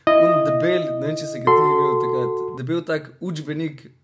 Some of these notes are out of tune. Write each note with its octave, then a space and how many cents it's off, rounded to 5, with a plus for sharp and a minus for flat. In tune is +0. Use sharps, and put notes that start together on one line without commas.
E4 +5 D#5 -10
F#4 +0 A4 +10 C6 -15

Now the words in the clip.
un debel, ne vem, če se ga ti imel takrat, debel tak učbenik,